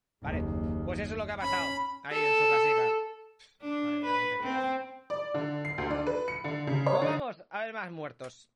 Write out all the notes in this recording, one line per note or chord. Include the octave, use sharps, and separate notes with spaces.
F#1 D#2
C#4 B5
A4
D4
B4
C4
D5
D3
C7
D2
D4
B4
C#7
D3
C#3
C#5
D3